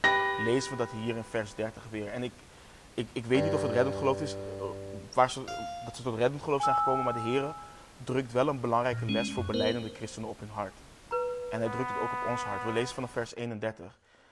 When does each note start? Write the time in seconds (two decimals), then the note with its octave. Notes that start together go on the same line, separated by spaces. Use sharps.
0.04 G4 B4 A#6
3.35 G2
5.48 F5
6.60 G#5 E6
8.93 A#2
9.09 G#3 C#4
9.38 F#2
9.54 B3 A#4 C5
11.11 B4 A#5
11.66 B3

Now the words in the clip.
lezen we dat hier in vers 30 weer. En ik, ik, ik weet niet of het reddend geloof is, eh, waar ze, dat ze tot reddend geloof zijn gekomen, maar de Heer drukt wel een belangrijke les voor beleidende christenen op hun hart. En hij drukt het ook op ons hart. We lezen vanaf vers 31.